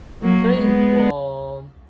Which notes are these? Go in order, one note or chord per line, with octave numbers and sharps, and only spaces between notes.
F#3 A#3
G#3 B3